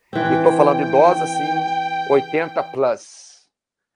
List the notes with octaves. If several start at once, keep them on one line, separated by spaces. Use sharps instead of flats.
E3 C4 G5